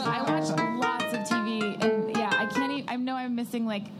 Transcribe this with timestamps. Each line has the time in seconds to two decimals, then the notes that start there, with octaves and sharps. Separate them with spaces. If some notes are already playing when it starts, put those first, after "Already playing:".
0.05 A#3
0.27 D#3
0.57 E4
0.82 A#4
1.00 D#5
1.14 A5
1.31 F4
1.61 F5
1.82 A3
2.15 G#4
2.31 C5
2.55 B4